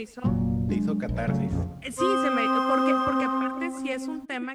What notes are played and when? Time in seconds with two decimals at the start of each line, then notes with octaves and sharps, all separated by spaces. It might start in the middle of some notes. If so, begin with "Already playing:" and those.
0.24 F1 A#2 F#3 A#3
0.69 F#3 G#3 D4
1.09 A#1
1.27 C#3 F#3 A3
1.51 A#1 F2 C#3
1.98 C4 C5 C6 D#6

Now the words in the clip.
hizo... Te hizo catarsis. Eh, sí, se me, porque, porque aparte sí es un tema